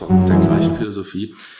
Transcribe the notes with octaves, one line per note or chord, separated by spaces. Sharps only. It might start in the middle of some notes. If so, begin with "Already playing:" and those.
F#2 F#3
E3 G#3
E3 G#3